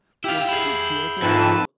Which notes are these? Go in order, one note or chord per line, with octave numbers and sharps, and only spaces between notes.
E4 G4 F5
E4 G#4 G6
F2 G#2 B4 A5 E6